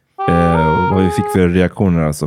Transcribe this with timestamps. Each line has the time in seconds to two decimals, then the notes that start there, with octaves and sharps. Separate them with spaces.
0.19 G4
0.54 A#4
0.91 G#4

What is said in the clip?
eh, vad vi fick för reaktioner alltså.